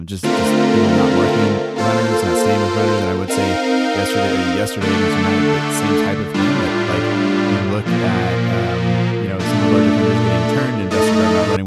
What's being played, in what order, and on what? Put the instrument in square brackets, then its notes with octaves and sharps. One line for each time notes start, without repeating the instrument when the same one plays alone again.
[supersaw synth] D3 A3 C4 F4 A#4
A#3 F4 A4 C5
C4 D#4 A#4 F5
D3 A3 D4 A4
A2 G3 D4 F4
A#2 F3 A#3
A#2 A3 D4 A4
A2 A3 D#4 A4 D#5